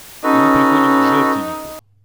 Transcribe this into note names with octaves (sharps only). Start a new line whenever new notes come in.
C#4 D#4 F#4 A4 B4